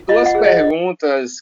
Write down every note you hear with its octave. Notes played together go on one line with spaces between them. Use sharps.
F4 D#5
F#5
G#4 C5
D#5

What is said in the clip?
duas perguntas,